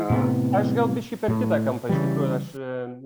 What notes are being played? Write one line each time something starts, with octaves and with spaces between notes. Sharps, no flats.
A2 C3 B3
A2
C#3 E3 G3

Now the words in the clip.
aš gal biškai per kitą kampą, iš tikrųjų, aš